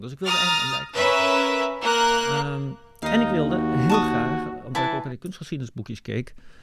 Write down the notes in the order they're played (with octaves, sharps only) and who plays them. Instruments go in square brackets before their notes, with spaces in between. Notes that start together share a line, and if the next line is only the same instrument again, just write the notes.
[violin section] A#5 D#6 F6 A6
C#4 A#4 B4 E5
A#3 A#4 F#6
[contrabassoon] D#2 [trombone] D#4 [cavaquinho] D#5 F5
[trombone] F#4
[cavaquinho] A5 C#6 D#6
[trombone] E3 [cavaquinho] E4 A5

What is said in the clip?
Dus ik wilde eigenlijk een lijk maken. Ehm, en ik wilde heel graag, omdat ik ook in de kunstgeschiedenisboekjes keek,